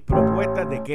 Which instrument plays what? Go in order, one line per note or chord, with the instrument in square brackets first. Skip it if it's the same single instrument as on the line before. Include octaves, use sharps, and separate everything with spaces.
[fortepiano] A1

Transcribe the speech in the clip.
propuestas de qué